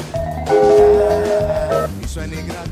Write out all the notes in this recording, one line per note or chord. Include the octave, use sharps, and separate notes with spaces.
E5
F5
F#5
E4 G#4 C5 G5
E5
F5
D#5
E5
D#5
D#5
A#4 C#5 E5